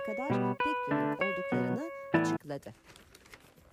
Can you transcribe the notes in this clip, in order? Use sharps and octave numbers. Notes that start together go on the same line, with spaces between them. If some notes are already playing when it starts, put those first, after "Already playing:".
Already playing: C#5
B2 G3 B3
B4
D3 A3 D4
C#5
B2 F#3 B3
A2 E3 B3 E4 D5